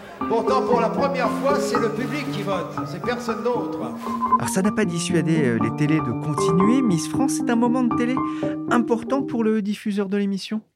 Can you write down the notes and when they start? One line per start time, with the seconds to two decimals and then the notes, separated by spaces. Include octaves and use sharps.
0.21 C4 D6
0.47 G#3 D6
0.72 F3 A#5
0.98 F3 G#5
1.24 C4 C6
1.49 G#3 D6
1.75 D3 D#6
2.01 D3
2.27 D3
2.52 D3 C6
2.77 D3 D#6
3.03 A#3 D6
3.29 A#3 D#6
3.55 D#3
3.81 A#3
4.06 A#3 C6
4.26 C6
4.31 A#3
4.44 A#5
4.58 A#3
4.65 D6
4.83 F3
5.10 F3
5.35 A#3
5.60 D3 D6
5.87 D3
5.99 D6
6.12 D3
6.37 G3 C6
6.48 D6
6.60 D#3 C6
6.89 D#3
7.14 D#3
7.40 C4
7.66 D#3
7.91 D#3 D6
8.17 D#3 C6
8.43 D#3 D5
8.68 D#3 F4
8.94 A#3
9.07 G4
9.20 D#3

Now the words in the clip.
Pourtant, pour la première fois, c'est le public qui vote, c'est personne d'autre. Alors ça n'a pas dissuadé euh, les télés de continuer. Miss France, c'est un moment de télé important pour le diffuseur de l'émission?